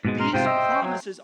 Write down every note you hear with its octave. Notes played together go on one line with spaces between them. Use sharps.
G#2 B2 G#3
A#5 C6 F6
G#2 C3 F4 C5 G5
D#5 E5
F#3